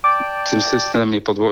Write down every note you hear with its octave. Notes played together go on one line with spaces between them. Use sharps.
D5 G5 A5 D6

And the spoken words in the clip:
tym systemie,